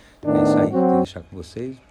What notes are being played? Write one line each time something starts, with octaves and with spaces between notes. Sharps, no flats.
A2 D#3 B3 D4
F#3 C4 F#4